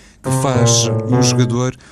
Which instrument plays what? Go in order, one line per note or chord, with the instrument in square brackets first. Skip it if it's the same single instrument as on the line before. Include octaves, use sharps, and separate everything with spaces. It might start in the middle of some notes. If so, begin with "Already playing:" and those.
[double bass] C3
A#2
A2
B2